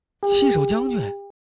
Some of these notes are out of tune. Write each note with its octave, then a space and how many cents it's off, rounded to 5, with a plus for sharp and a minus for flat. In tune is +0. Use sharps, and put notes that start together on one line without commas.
G4 +35